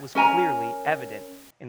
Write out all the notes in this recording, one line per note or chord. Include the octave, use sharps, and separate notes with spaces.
C#4 A#4 G#5 A#5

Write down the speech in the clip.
was clearly evident in